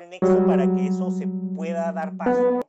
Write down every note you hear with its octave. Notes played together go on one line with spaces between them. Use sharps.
F#3 G3
B3